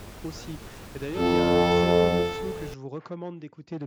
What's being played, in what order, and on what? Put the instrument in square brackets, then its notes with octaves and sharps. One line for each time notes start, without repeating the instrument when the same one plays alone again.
[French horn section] F2 [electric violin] A4